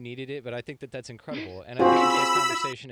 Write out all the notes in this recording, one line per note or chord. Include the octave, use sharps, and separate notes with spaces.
C4 F4 F#4 G#4 C5 B5 E6